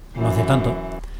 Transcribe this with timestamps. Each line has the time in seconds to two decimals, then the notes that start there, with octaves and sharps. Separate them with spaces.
0.16 F#2 E3